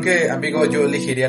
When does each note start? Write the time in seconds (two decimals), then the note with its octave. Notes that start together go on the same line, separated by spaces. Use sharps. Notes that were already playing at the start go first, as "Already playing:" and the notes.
Already playing: C3 F#3 B3 E4
0.54 C3 F#3 B3 E4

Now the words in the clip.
que, amigo, yo elegiría